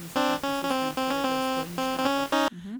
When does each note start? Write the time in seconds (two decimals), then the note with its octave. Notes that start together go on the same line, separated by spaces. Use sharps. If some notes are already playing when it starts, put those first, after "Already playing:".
0.16 C4 D4
0.43 C#4
0.64 C#4
0.70 C4
0.97 C4
1.10 C#4
1.23 C4
1.78 C4
1.99 C4
2.05 C#4
2.32 C#4 D#4